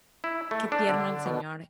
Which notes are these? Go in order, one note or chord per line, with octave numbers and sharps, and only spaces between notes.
E4
A3
D4
D3
B2